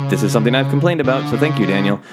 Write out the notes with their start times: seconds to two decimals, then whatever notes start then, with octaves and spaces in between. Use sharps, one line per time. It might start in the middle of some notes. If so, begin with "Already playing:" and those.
Already playing: C#3
1.04 D3
1.32 C#3
1.61 C#3